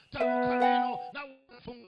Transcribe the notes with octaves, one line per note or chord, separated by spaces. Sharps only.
B3 B4 E5
B4 F#5 G5